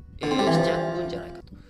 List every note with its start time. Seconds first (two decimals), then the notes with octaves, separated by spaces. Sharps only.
0.23 D3
0.31 C4
0.39 G3
0.47 E3
0.55 F3